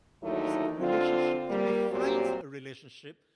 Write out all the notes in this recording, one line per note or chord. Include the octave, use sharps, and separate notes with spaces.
D#2 D3 F#3 A3 D#4 E4
D3 C4 F4
G3 A#3
A#2 F#3 C4 F#4 G4